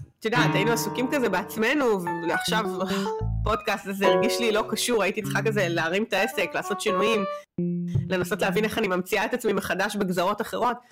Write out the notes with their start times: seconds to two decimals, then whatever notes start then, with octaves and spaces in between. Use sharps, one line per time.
0.35 F#2 D3 D#3
2.07 A5
2.34 F#5
2.48 F3
2.65 F#4
2.90 G3
3.06 A4
3.21 A1
3.53 D#6
4.04 F#4 A#4 C#5 B5
5.22 C#3 G3
6.16 G5
6.33 D4
6.64 F#4
6.88 C#5
7.16 D5
7.58 F3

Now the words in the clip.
את יודעת היינו עסוקים כזה בעצמנו ועכשיו הפודקאסט הזה הרגיש לי לא קשור הייתי צריכה כזה להרים את העסק לעשות שינויים לנסות להבין איך אני ממציאה את עצמי מחדש בגזרות אחרות.